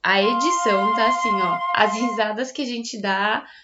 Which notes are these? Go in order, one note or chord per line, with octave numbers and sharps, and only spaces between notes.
F5 C6